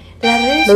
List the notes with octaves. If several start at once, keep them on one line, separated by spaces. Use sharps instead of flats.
G5